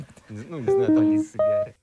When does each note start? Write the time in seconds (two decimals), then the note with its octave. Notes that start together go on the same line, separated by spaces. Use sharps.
0.68 G4
0.88 D#4
1.39 D#5